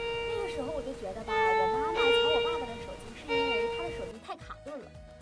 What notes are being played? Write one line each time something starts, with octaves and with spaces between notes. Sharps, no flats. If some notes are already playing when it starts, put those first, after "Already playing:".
Already playing: A#4
A4
A#4
A#4